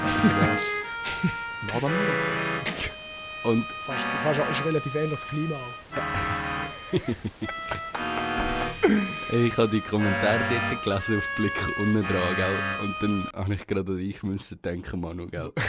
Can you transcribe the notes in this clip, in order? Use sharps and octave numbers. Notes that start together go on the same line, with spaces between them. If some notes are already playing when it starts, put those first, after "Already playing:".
Already playing: G2 D#3 A#3 D#4 G4
G#4
A#4
C#3 E3 G3 B4
D#5
B2 G3 A#3 C#4
D#5
D#2 C#3 G3 E5
D#5
E5
E2 B2 A#3 D#4 D#5
D#5
G2 G3 A#3 C#5
D#5
C#5
G2 G3 C#4 D#5
D#5